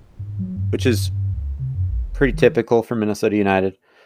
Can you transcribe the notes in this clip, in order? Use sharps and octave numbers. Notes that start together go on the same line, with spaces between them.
G#2
F#3
G2
G2
G2
C#2
C3
F#2
A#1
F1
D#3